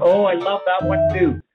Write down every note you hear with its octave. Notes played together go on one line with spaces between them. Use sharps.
C5 F#5 A#5
A4 D5 A#5
F2 D#3 E5 G6
C#3 F#4 G#4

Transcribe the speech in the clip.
Oh, I love that one too.